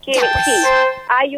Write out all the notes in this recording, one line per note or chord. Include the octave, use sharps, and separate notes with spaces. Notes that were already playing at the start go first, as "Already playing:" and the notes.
G5 A5
C5